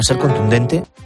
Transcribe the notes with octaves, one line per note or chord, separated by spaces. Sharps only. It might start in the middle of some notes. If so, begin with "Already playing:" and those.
F#3
C#3
A3